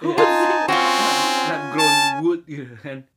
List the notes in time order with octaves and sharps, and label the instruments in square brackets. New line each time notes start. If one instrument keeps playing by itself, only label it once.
[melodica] D#4 G#5 A5 [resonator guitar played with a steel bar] F4
[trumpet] C4 [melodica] C#4 G#5 [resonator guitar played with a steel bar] F4 F#4
[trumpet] A5